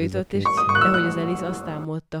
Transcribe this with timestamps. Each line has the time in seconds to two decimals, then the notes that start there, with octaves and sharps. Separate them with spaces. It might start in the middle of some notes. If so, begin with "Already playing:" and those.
0.45 C#6
0.57 D#6
0.69 C#6
0.75 F#6
0.81 E6
0.94 F#6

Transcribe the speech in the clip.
jutott, és- szám. De hogy az Alice azt álmodta,